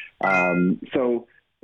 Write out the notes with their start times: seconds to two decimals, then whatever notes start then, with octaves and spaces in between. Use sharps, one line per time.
0.23 B6
0.27 F6
0.30 C7
0.34 D#7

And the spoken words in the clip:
Um, so it,